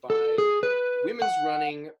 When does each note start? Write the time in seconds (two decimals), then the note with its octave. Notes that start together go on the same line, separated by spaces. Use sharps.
0.10 A4
0.38 G#4
0.63 B4
1.22 F#5